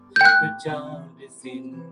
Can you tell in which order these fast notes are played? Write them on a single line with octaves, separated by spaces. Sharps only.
G6 G5 F#6